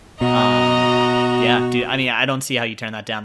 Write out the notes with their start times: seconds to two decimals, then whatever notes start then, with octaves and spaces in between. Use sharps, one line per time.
0.21 B2 F#4 D#5 A#5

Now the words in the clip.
But um, yeah, dude. I mean, I don't see how you turn that down.